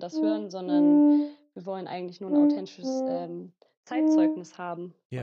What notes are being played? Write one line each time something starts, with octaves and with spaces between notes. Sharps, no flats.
D#4
D4
D4
C4
D#4